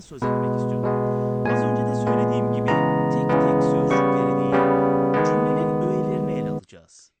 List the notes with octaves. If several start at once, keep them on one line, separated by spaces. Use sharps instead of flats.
B2 G#3 B3 B4
B2 G#3 B3
A#2 G#3 B3 G#5
A#2 G#3 B3
C#3 E3 G#3 B3 A#5
C#3 E3 G#3 B3
C#3 G3 B3 C#6
C#3 G3 B3
D#3 G#3 B3